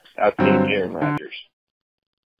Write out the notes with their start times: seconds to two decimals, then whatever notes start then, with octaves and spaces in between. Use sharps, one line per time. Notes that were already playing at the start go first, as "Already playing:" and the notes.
0.39 G2 D3 F#3 C4
1.02 D3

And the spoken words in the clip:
I'll take Aaron Rodgers.